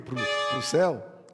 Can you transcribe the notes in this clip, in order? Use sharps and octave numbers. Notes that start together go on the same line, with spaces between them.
G#4 D5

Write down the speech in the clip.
para o céu,